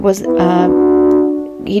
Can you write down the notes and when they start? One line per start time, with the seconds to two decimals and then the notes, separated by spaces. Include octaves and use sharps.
0.25 B3 E4
0.58 D4 F#4